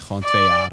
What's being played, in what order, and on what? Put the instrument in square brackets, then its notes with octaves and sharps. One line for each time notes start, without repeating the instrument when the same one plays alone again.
[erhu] D5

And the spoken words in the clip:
gewoon twee jaar,